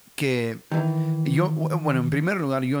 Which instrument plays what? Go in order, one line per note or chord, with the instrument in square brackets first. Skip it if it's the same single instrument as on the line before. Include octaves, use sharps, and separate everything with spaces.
[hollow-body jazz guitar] D#3 E3